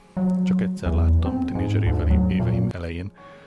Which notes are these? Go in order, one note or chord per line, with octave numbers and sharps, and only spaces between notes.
F#3
E2
C4
G#2
D2
F#3
A#2